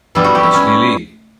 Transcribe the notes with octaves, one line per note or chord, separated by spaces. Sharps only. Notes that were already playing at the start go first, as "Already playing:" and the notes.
B2 G3 B3 E4
F#4
G4
E4
C#4